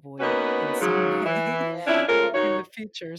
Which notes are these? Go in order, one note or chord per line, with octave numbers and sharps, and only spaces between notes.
A#3 B3 C#4 D#4 F#4 B4
G#2 C#3 F#3
E3
F2 C#4 D4 E4
G#3 A3 C#4 F4 A#4
D#3 D#4 F#4 C#5